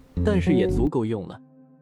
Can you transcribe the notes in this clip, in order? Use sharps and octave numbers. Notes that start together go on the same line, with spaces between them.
F2
F#3
G1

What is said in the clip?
但是也足够用了。